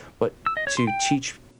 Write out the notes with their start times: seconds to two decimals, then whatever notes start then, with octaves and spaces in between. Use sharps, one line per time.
0.46 E6
0.57 D#5
0.67 C#5
0.77 C6
0.87 G5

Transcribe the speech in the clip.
but to teach